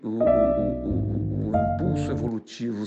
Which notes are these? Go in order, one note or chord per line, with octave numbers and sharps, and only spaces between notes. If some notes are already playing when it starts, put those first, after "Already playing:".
D#5
B1 D5 E5
B1
G#1
D#3
F#1 D#5 F5
D3